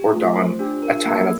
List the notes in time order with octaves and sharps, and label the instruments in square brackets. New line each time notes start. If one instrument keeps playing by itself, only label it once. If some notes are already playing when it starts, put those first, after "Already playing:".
Already playing: [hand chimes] G4
[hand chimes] A3 [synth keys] F4
[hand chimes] C5
[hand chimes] D4 [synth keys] G4
[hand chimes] A#4
A#3